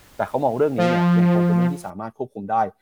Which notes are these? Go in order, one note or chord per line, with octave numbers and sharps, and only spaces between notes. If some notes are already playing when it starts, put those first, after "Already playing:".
F3